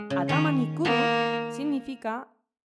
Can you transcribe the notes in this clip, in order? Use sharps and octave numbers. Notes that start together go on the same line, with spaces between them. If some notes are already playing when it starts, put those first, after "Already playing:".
Already playing: G#3
C#3
D#3 C#4
A#3 B3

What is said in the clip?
Atamani kuru significa